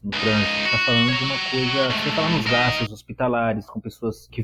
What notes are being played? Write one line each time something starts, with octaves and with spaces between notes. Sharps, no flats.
C#2 D#4
F#4
C#5 A#5
G#2 A3
A#4 D#5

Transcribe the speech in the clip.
no trânsito. A gente está falando de uma coisa, sem falar nos gastos hospitalares, com pessoas que